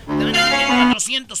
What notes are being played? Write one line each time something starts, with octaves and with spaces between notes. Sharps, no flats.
D2
F5
C#4
B3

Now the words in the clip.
te van a dar 1400.